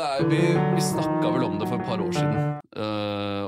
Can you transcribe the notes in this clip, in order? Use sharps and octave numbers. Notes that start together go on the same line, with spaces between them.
D3 E3
F3
F#3
F#3
D#3 E3
F3
F3
F#3
F#3
F3
D3
D3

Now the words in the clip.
er, vi, vi snakka vel om det for et par år siden. Uh,